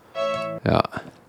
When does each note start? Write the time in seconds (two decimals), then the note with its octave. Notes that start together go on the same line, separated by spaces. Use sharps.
0.15 A2 E3 C#5 E5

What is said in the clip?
Ja.